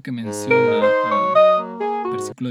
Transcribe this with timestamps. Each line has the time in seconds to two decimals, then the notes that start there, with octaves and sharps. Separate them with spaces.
0.21 G#2
0.50 A#4
0.66 D#4
0.82 C5
1.12 F#3 C#5
1.36 D#5
1.58 A#3
1.80 G#4
2.04 G#2 F#4